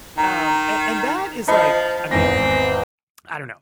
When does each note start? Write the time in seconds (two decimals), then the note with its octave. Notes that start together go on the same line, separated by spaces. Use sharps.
0.18 D#3 A#5
1.48 F3 D#5 A5 B5
2.11 G#1 E2 C4 A#6